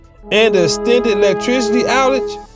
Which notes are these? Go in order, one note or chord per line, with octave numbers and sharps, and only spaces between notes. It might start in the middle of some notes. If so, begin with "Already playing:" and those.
G#3 E4 G#4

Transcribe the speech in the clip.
and the extended electricity outage